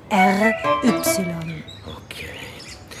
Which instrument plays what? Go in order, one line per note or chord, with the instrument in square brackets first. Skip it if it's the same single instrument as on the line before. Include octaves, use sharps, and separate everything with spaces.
[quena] F#5
E5
[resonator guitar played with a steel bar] D3 D4 [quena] C6
[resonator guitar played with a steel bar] E3 E4
E4